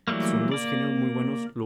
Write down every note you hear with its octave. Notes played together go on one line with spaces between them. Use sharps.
E3 F#3 G3 A3 A#3
A#3 D5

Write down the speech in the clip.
que son dos géneros muy buenos, lo